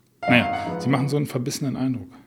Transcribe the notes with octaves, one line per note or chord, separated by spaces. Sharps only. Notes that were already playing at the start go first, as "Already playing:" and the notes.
F5
G#1 F#2 D#3 D#5
F5
F#5
G#2 F3 B3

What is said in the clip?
Naja, sie machen so einen verbissenen Eindruck,